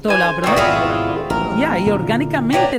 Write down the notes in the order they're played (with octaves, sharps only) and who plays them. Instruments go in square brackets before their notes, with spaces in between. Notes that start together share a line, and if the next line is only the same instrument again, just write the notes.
[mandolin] C5 G#5
[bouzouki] D#3 D4 [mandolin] C4 F#4
[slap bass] G#1 F2 B2 [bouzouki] E4 F4 G#4
[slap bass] A1 [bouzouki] A#4
[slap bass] A#2 D3 E3
[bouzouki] E3 F#3 D4 [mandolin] G4